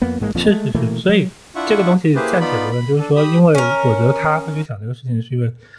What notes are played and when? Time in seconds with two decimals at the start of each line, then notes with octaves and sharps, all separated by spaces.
0.02 F2 A#3 B3
0.20 A1 G#2 G#3 A#3
0.35 D1 F2 A#2 F3
0.47 G#3 A3
0.75 B2 E3 A3 A#3
1.09 F#3
1.55 D4 E4 F4 E5 F#5 C#6
2.15 A#3 E4 G4 G#4 B4 C5
2.40 B3 D#4 F4 D5 B5
2.71 B5
2.99 D4 A4
3.16 G4 B5 D#6
3.55 C#4 A#4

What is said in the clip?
是是是，所以这个东西暂且不论，就是说，因为我觉得他会去想这个事情，是因为